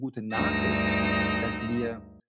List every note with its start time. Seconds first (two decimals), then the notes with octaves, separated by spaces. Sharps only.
0.30 D2 G2 D#4 E6 A#6